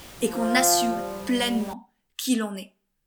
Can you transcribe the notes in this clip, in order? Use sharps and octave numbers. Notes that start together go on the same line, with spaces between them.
F3
G3